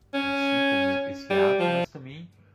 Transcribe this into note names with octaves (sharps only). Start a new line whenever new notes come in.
C#4
G3
F3